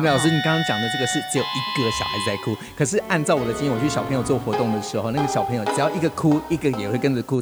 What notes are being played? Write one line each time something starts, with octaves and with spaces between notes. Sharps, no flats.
F#5 A6 A#6
G#5 A5 B5 C6
F#3 A3
B3 G#4 D#5 F#5
A#2 C#3 F4
B3
F3 G#4 G5
G4 G#4 G5
G#3 D4 B4
D#4
C4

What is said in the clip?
那老师，你刚刚讲的这个是只有一个小孩子在哭，可是按照我的经验，我去小朋友做活动的时候，那个小朋友只要一个哭，一个也会跟着哭。